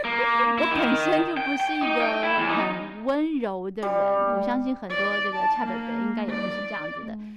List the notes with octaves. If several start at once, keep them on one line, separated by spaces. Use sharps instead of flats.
A#3
E4
D#3
G5
G5
D#4
G5
E4
E2
D#4
G3
D5
A5
A#3
D5